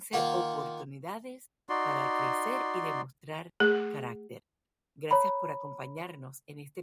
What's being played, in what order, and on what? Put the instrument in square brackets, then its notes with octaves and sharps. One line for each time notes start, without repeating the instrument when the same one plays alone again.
[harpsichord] D#3 A#3 F4 F#5
[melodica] D#4 F#4 D5 C6
[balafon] A3 G#4
[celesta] C#5 A#5 B5